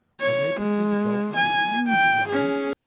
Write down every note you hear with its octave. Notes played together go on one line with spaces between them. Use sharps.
C#5
G#3
G#5
G5
C#4 G#4